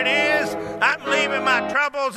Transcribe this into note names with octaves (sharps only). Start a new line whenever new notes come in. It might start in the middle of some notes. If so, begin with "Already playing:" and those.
Already playing: G#2 E3 G#3
G#2 F3 G#3 C#4 D#4
C4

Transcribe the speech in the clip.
it is. I'm leaving my troubles